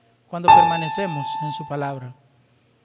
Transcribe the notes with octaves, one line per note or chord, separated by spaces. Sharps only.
G#5 A5